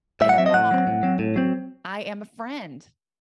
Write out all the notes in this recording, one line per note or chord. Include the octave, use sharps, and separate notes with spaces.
A2 E5
F#5
F#3 C4 E5
D#5
A2 F#5
F#3 C4
A2
F#3 C4
A2
F#3 C4